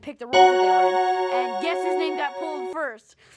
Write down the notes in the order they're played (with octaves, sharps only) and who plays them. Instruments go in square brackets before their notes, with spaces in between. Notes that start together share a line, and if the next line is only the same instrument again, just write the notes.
[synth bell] F#4 C#5 F#5 A#5